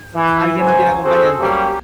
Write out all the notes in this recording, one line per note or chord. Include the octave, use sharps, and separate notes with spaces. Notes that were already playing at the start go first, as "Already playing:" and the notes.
E3
C#2 F#3 C5 G#5
C4 F#4 G#4 A4 C5
F#3 G3 A#3 C#4 G4